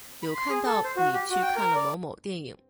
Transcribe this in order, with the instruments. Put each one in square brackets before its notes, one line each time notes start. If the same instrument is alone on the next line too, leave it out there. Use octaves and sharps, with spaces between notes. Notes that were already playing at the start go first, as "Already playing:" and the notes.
[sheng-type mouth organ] B5
C6
G#4
A4
C5
F#4
G4
F#4
G5
A#4
D5